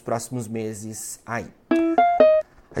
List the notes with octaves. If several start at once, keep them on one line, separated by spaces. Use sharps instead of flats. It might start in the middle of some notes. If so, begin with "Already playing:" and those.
E4
F5
D#5